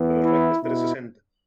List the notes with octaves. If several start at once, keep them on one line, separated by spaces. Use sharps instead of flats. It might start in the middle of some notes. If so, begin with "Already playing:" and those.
Already playing: E3 B3
E4
B2 E4